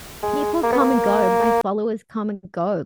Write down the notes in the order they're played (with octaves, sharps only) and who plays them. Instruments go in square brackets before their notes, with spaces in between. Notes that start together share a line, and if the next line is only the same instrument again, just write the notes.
[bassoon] G#3
A#3
B3
A#3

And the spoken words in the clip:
people come and go. My followers come and go.